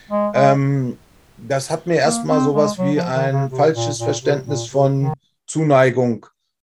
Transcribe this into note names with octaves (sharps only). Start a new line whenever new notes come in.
G#3
G#3
A#3
C4
G#3
F#3
F3
D#3
C#3
C3
A#2
A#2
C3
A#2
C3
D#3